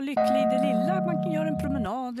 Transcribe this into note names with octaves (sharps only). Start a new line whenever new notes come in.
A3 D#5 F#5
F#3
F#3
D#3
D#3
D#3
E2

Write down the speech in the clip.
lycklig i det lilla. Man kan göra en promenad